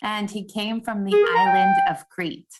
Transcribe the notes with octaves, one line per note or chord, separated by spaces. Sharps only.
G#4
A#4
A#5
G5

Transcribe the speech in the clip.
And he came came from the island of Crete.